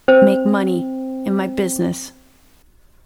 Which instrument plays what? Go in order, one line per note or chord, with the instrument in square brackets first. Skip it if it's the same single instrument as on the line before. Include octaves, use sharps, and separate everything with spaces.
[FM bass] C4 [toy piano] C5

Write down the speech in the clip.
make money in my business.